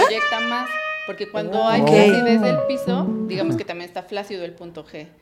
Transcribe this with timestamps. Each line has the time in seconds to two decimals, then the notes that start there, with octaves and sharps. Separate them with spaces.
0.17 D5
0.64 D#5
1.55 G5
1.76 A3
2.09 F#6
2.28 A3
2.43 D#5
2.58 C#5
2.87 F#3
3.07 A3
3.41 E4